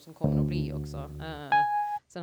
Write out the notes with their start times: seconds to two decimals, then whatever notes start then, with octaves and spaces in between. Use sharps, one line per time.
0.24 D2
1.52 G#5